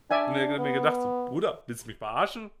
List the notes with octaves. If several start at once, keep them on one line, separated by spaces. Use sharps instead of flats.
D4 D5 E5 G#5
B3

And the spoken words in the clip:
und er hätte mir gedacht so, Bruder, willst du mich verarschen?